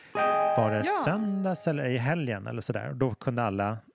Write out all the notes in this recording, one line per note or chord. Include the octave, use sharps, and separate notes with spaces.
G#4 D#5 G5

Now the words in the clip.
var det Ja. söndags eller i helgen eller sådär. Då kunde alla